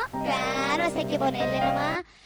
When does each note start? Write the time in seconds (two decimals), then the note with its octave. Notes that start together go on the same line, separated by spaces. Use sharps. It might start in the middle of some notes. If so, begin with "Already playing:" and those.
0.13 C3 G3 C4 G5 A#5
0.21 D#5
0.27 D5 F5
0.41 A#4 D5
0.56 C3 G3 C4
0.98 C3 G3 C4
1.40 C3 G3 C4 C5 D#5
1.56 G5
1.61 D5 F5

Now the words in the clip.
Claro, eso hay que ponerle nomás.